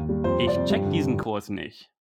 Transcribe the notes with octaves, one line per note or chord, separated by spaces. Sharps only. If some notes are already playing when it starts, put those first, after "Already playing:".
Already playing: D#2 A#3
G3
F2 C5
C3
D5
F2
G2 G4
D3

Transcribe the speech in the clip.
ich check diesen Kurs nicht.